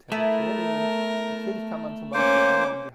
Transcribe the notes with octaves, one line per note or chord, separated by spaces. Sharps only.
A3 B3 E4 A#4
A#3 C#4 C5 D6